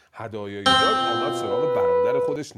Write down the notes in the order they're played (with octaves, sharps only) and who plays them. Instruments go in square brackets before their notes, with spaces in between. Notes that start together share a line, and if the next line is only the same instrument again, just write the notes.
[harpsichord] C4
[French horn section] B2 F4
B4